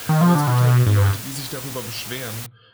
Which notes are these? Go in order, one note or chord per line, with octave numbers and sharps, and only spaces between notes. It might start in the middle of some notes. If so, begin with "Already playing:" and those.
D#3
F3
D3
B2
G#2
G2